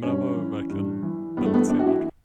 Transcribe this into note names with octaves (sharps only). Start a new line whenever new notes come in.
G2 C#4
E3
G2
E3
G2 B3
A3
B3
E3 D4
F#4
E4